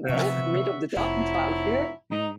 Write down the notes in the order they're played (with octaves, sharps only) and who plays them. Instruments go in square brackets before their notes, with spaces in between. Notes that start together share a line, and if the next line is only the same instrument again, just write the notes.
[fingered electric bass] C3 F3 [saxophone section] B3 F#4 E5
[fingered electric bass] F1 [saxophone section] F3 F#3 E4
[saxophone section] D#4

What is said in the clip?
ja. of midden op de dag om 12 uur. Mm.